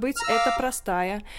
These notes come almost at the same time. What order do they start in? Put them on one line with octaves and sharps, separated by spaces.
F6 A#5 E6 F5 D6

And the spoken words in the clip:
быть, это простая